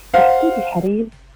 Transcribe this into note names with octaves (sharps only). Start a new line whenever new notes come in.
C5 F5 F#5